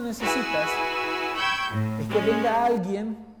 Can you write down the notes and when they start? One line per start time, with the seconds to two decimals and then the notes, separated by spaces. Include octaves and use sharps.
0.22 E4 F#4 G#4 B4 G#5 E6
1.37 G5 B5 C#6 E6 G6 G#6
1.70 A2
2.08 G#3 C#4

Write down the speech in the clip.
necesitas es que venga alguien